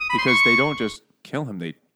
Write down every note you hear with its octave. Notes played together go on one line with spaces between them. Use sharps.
D#6
B5
C6
C#6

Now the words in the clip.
because they don't just kill him; they